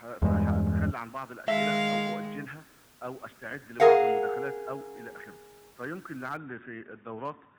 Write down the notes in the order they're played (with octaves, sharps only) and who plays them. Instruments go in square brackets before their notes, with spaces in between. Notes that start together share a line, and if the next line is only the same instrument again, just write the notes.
[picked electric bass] E2 G2 G#3
[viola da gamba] D#3 G#3 [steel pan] E5 [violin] F5
[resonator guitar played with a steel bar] G#4 A#4 F5 F#5